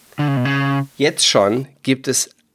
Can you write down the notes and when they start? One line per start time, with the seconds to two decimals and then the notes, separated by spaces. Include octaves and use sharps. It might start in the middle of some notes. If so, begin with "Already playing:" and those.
0.19 D3
0.28 C#3
0.37 B2
0.45 C#3